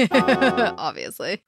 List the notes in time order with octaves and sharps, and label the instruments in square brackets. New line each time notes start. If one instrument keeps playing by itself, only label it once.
[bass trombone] F2 [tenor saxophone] F#4 [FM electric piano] G5 A5 D#6